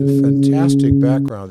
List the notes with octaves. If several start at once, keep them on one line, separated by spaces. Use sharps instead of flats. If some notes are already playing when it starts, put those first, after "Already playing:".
Already playing: C#3
C#3